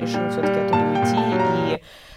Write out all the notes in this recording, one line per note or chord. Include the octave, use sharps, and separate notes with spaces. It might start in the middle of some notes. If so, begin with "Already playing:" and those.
Already playing: A#2 G3
G3
G3
A#2 A5
G5
A#2
A5
F#3
A#5